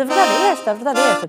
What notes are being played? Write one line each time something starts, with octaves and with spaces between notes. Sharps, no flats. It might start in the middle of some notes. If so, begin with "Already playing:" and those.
C4 D#4
D4 F4